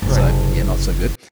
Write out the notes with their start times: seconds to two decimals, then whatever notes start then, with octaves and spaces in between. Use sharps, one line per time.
0.02 F#1 C3